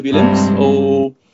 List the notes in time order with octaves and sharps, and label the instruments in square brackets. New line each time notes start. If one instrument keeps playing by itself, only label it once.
[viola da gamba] G2 [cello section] C3 F3 G#3 C4